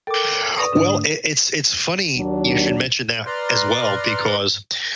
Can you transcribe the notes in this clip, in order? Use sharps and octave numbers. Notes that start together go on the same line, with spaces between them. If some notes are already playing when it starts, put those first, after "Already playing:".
A4 A#4 G5 D6
B4 D5 C#6 D#6 A#6
G#2 D3 D4
A3
D#2 F#3 D4
B4 D5 A#5 C6 F6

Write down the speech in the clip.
Well, it's it's funny you should mention that as well because